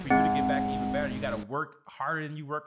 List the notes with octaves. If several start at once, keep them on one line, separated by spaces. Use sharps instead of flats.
G#2 C4 F#5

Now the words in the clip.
for you to get back even better, you got to work harder than you worked